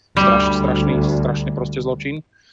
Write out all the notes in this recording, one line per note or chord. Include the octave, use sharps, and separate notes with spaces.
D2 G3